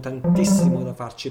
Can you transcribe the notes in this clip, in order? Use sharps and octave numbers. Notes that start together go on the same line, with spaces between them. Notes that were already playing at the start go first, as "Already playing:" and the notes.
F3
G3
G3
F3